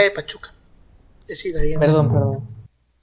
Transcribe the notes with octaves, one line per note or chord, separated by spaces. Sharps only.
D#3
D3
A#2
G#2